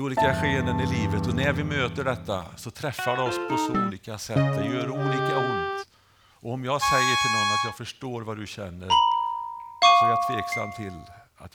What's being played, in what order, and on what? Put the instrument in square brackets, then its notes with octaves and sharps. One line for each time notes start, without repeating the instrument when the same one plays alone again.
[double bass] E2 G2 [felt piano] E5 A5
[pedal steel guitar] F#4 F#5
[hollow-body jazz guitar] F4 C5 [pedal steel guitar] A4 F6
[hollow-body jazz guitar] D#4 [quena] A#5
[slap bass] G3 [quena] E6
[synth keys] C#3 D#5
[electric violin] G4
[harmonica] G#5 C#6
[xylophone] A#5 B5 F#7
F5 C#6 D6 D#7
C7